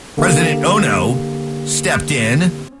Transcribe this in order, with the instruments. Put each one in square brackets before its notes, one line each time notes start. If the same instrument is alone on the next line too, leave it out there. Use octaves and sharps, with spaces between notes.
[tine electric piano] D3 A#3 G4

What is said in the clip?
President Ono, stepped in